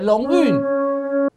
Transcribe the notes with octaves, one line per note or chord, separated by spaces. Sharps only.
C#4
C#4
C#4